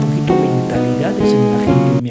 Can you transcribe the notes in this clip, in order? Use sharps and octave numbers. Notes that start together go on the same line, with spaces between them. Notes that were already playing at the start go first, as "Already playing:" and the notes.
Already playing: D3 A3
F3 G#3 C4 D#4 F#4
G3 B3 D#4
G#3 B3 D#4 G#4
C#3 F#3 A#3 C#4 F4